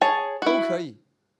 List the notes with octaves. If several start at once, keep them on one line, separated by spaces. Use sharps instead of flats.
G#4 C#5 A5
E4 F#4